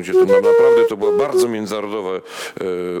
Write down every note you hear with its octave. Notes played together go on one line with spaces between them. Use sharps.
F#4
B4
A#4
G#4
F#4